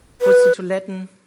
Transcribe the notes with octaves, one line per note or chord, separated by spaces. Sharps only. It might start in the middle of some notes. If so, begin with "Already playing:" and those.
B4